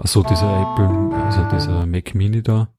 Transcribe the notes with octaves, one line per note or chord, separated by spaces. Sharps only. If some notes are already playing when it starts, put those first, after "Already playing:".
B2 A3
A2 D3 E4
G#2 F3 D4
G#2 D3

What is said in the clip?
Also dieser Apple, also dieser Mac Mini da.